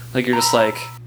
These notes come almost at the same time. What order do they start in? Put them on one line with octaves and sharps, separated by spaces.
A#5 B5 E6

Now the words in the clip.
Like you're just like,